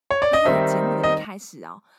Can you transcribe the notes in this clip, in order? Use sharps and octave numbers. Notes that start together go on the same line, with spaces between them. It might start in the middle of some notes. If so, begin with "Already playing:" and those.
C#5
D5
D#5
D#3 G3 C4 D#4 E5
D#5